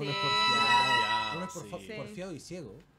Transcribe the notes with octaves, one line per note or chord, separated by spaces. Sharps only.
B5 E6